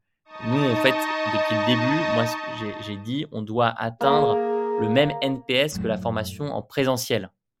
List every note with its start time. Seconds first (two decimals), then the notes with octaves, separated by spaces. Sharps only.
0.25 D#4 D#5 A5 C#6 D#6
4.01 A#3 G#4
5.72 F#2 A2